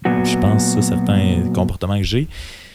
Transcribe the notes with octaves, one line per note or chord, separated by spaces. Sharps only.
A#2 F#3 B3 F#4